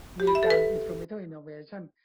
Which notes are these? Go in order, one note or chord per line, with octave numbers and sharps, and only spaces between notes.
G4
B5
E5
A4
B4